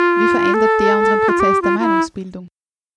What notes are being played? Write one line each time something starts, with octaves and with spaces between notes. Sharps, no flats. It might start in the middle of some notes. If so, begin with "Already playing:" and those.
Already playing: F4
A4
F4
G4
F4
F4
E4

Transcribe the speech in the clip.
wie verändert der unseren Prozess der Meinungsbildung?